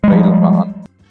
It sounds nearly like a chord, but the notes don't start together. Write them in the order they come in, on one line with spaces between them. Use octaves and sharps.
G#3 G3 F3